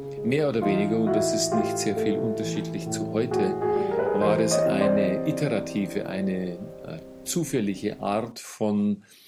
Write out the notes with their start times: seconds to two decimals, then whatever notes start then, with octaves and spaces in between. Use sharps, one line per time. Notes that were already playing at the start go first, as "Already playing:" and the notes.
Already playing: C#3
0.17 G#3
0.62 E3 D#4 F4
1.07 A2 E4 F#4
1.52 A2 F4 G4
1.97 A3
2.41 E3
2.86 A2
3.31 A2 F#4 G#4
3.61 F#4 G#4
3.76 G3
3.91 A#4
3.99 B4
4.06 G#4 A#4
4.21 E3 A#4 C5
4.51 C#5 D#5
4.66 C3
4.81 C5 D5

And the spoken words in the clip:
Mehr oder weniger, und das ist nicht sehr viel unterschiedlich zu heute, war es eine iterative, eine äh, zufällige Art von